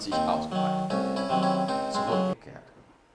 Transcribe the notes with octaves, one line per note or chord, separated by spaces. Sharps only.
D#2 C4 D#4
D#3 F#3
C2 A3 C#4
C#4 E4
C3 D#3 F#3
C#4 E4
C#2 C4 D#4
G#3 C4
C#3 F#3